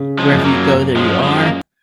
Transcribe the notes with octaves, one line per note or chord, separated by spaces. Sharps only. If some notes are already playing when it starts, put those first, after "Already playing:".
Already playing: C#3
F3 G#3
F#2
F#3 A#3
F#2
F3 G#3
F#2
F#3
F3 G#3
A#3